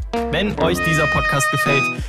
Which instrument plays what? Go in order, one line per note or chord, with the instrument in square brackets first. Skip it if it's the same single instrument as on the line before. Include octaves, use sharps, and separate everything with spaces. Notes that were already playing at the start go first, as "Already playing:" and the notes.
[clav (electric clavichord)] A#3
F2 D3
[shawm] D#5
[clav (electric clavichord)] B2 E3 [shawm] D#6